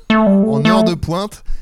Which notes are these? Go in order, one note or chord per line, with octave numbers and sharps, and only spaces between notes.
A3
G3
A3
A3